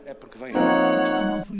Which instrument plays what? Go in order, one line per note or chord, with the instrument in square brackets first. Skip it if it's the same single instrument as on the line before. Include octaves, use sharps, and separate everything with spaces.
[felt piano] F3 A#3 C4 [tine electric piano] D#4 D#5 [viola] C#5 [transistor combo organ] F#5